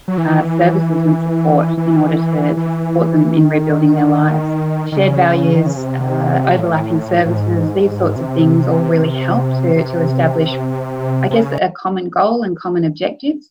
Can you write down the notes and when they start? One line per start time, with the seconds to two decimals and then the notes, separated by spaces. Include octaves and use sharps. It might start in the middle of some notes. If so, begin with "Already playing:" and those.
0.08 F#3
0.18 E3
1.77 E3
2.57 E3
3.37 D#3
4.92 D#3
4.97 C#3
5.56 D#3
5.66 C#3
5.77 C3
6.57 A2
7.26 A2
7.36 G#2
8.16 C3
9.76 C3
11.31 C3
11.35 C#3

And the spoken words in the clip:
uh, services and support in order to, to support them in rebuilding their lives. Shared values, uh, overlapping services, these sorts of things all really help to, to establish I guess a common goal and common objectives.